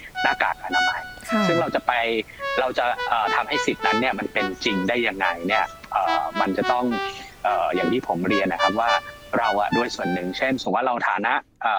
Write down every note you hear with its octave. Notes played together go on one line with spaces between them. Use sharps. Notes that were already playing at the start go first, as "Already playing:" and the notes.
F#5
F#5
E5
C#5
B4
A4
B4
A4
F#4
B4
D5
E5
E4
E4
F#4
G4
F#4
F#4
C#5
D5
D5
F#5
A5
G5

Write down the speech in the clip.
หน้ากากอนามัยซึ่งเราจะไปเราจะทำให้สิทธินั้นเนี่ยมันเป็นจริงได้ยังไงเนี่ยมันจะต้องอย่างที่ผมเรียนนะครับว่าเราอะด้วยส่วนหนึ่ง เช่นสมมติว่าเราฐานะ